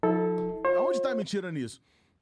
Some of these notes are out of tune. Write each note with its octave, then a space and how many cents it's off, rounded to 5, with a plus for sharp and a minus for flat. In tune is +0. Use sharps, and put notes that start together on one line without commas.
F3 +35 E4 -45 A4 +0
F4 +25 C5 +45